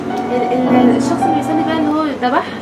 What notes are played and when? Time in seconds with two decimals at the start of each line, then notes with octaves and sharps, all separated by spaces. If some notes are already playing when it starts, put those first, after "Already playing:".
Already playing: C#3 F#3 A#3 D4
0.10 F#5
0.66 E2 B2 A#3 C#4 E4
1.21 G5